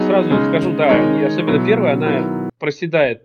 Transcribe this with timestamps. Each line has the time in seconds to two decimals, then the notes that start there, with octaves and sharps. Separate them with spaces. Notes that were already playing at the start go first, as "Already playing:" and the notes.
Already playing: F#3 B3 D#4 G#4
0.31 C#3 G#3 D#4 G#4
0.89 D#3 G#3 D#4 A#4 C#5
1.47 B2 F#3 B3 E4
2.05 D#3 F#3 B3 E4 A#4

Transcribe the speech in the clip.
сразу скажу, да, они, особенно первая, она проседает